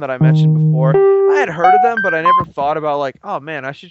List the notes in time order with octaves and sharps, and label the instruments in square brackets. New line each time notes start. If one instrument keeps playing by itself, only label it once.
[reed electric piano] D#3
G4
F#5
G6
C6